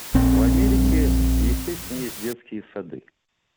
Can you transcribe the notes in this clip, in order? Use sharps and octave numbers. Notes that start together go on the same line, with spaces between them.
A#1 C4